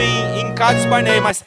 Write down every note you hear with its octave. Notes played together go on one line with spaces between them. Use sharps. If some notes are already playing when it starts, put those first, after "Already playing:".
Already playing: B1 A#2 F#3 D#5
B1 A#2 F#3 C#5
B4